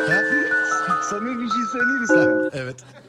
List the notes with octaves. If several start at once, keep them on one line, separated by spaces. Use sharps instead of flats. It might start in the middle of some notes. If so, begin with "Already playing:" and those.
Already playing: D#4 A4 C5 F#6 G6
A6
A6
F#6
E6
D#6
E6
F#6
D#4 F#4 C5 F#6